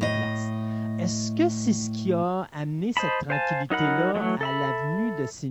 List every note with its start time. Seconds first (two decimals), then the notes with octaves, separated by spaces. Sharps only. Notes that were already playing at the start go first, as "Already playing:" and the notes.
0.01 A2 D#5
2.97 C5 D#5 A5 B5
3.30 C5 F5 G#5 A5
3.70 F#3 D#4 A#4 F#5 B5
4.14 E3 F#3 A3 F#4
4.41 A4 E5 B5